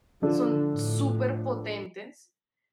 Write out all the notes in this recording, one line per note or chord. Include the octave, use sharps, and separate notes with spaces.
D3 F3 D4 F4 A4
A2